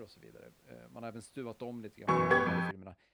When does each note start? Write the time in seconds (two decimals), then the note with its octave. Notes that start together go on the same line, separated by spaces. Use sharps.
2.07 F#1 B2 E3 C#6
2.30 B3 G4 C#6 G#6
2.46 F2